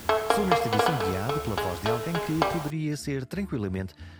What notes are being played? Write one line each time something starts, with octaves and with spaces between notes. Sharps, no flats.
A3
A#3
A#3
B3
A#3
B3
A3
A3
G#3
A3
G#3
G3